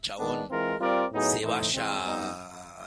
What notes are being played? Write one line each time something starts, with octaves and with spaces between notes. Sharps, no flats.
D#3 G#3 B3 D4
E3 G#3 C4 F4 A#4
G3 C4 F4 A#4 D5
A2 F#3 B3 D#4 G#4
A2 E3 A3 C4 D#4
E3 G#3 C4
G3 B3 D#4